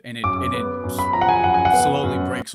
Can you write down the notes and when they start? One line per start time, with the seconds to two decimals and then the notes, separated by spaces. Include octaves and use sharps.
0.24 F#2 D6
0.54 B3
0.84 F#2
0.99 B5
1.13 F3 A#5
1.21 F#5
1.29 G#5
1.43 F#2 F#5
1.54 G#5
1.65 F#5
1.73 B3
2.04 F#2